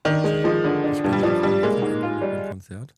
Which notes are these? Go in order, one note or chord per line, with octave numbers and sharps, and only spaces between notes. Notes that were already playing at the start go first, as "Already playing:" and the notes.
D#3 D4
G#3
F3 G#3
D3
D4
G2
G3
F3 D4
G3 D4
G#3 A#3
G#2
F4
G3